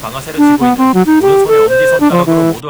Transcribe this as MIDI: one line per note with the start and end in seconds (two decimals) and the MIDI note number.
0.38 0.55 62
0.60 0.76 59
0.78 0.92 60
0.94 1.02 54
1.06 1.19 63
1.22 1.46 67
1.48 1.68 69
1.69 1.99 72
2.00 2.10 62
2.12 2.22 53
2.27 2.50 52